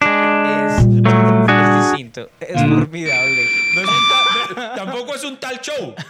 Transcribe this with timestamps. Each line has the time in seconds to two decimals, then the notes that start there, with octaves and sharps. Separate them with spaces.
0.02 G#3 D4
0.78 A#2 G3
1.05 F#3 A3
1.48 D4 F#4 G#4
2.54 D2 A#2 D3 F5
2.68 D#4
3.06 D7
3.86 D6